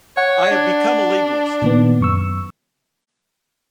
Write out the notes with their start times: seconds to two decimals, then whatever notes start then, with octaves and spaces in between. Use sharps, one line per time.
0.17 C#5 F#5
0.51 D4
1.62 A#2 D#3 B3
2.01 F#2 C#6 E6